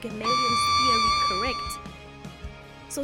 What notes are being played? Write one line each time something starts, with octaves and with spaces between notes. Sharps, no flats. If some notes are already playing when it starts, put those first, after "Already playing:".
D6 C#7